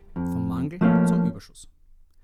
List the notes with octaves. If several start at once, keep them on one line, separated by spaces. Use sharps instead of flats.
F2
F3 A3 A#3 C#4